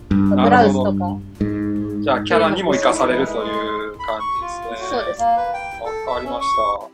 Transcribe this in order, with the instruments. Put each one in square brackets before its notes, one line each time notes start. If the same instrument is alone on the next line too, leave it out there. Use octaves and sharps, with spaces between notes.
[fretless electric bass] G2
G#2
[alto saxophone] G#3 [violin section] A3 D#4 E4 [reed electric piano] C#5
[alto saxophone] G#3 [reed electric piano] A#4 B4
[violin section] C6
[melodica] B5
C#6
F4
F#4
D5
A#3
B4
G5
A4
E5
C#4
C#6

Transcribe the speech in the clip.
ブラウスとか。じゃあ、キャラにも生かされるという感じですね。そうですね。わかりました。